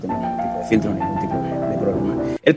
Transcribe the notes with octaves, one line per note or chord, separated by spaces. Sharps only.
A#1 A#2 A5
G5
F5
G1 F2 E3
A5
A5
C2 C3 E3 G5
D5
E5
F4
E1 D2 C3 E3 G4
E4
D4